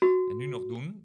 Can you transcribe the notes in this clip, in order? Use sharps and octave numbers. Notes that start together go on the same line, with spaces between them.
F#4